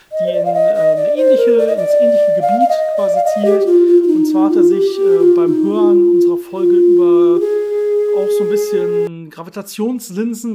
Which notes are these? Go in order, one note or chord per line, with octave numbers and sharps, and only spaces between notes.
D#5
C5
D5
F5
D#5
D#5
D5
C5
A#4
D5
D#5
D5
F5
F5
D#5
D5
F5
D#5
G4
G4
F4
F4
F4
D#4
D#4
F4
G4
G4
F4
D#4
F4
F4
G4
G#4